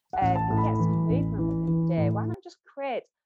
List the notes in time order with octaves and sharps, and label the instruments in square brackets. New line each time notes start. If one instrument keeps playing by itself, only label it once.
[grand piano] F#5
A1
A5
A2
B5
E3
A1
E3
E3
A2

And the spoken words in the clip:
um, and get some movement within the day. Why not just create